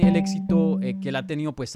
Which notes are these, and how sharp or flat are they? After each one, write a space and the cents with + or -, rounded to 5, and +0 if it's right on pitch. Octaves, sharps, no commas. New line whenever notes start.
G3 -20
G3 -40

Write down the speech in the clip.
el éxito que él ha tenido pues